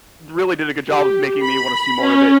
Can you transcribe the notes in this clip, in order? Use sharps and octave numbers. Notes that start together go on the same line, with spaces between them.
G4
B5
C#4